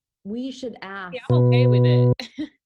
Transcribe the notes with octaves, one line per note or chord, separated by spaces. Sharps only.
B2